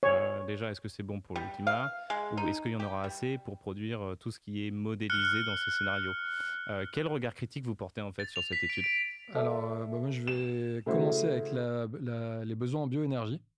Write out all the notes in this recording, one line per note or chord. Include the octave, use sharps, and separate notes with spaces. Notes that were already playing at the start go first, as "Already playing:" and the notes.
C#5
G3
F5
G#3
D#4
G4
G3
F6 F#6 C#7
A6
F7
B6
D7
D7
A4 D5 E5
E7
C#3 A3 E4 F#4 C5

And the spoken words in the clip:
Euh, déjà, est-ce que c'est bon pour le climat ou est-ce qu'il y en aura assez pour produire tout ce qui est modélisé dans ces scénarios? Quel regard critique vous portez en fait sur cette étude? Alors, bah, moi, je vais commencer avec les besoins en bioénergie.